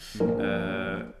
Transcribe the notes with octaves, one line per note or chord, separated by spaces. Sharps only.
A#1 A#4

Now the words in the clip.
Mhm. Euh,